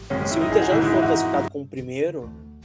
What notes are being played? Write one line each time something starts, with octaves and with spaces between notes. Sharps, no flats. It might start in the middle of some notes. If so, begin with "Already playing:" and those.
F#2 D#3 G#3 C#4
E4
D#4
G#4
F#4
G#2 E3 G#3 E4
D#4
E4
F#4
F#3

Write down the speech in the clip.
Se o Inter já for classificado como primeiro,